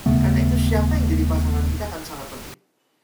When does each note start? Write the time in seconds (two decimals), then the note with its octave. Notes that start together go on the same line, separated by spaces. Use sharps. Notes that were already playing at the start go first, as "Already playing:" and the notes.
0.06 D#1 C#3 A3 B3